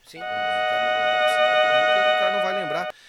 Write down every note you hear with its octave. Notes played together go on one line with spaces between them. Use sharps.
D#5 F#5